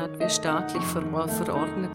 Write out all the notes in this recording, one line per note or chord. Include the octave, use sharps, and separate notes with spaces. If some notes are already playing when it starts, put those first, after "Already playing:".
Already playing: D#3 C#5
A3 D#5
D#4 F#5
F2 C#6
D#3
A3
D#4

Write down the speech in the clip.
Art wie staatlich ver verordnet